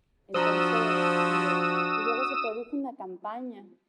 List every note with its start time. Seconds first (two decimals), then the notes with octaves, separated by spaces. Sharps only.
0.34 F3 D4 F#4 C5 A#5 D#6 E6